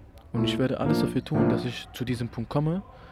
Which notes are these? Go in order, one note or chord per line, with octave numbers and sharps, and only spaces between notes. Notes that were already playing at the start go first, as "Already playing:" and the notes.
A#2 A3 E4
A2 F3 A#3 D4
A2 F3 A#3 D4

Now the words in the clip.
Und ich werde alles dafür tun, dass ich zu diesem Punkt komme,